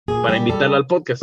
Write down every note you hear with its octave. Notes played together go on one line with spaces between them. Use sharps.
A#2 G#4
G3 G4
G3 A4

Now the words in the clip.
para invitarlo al podcast.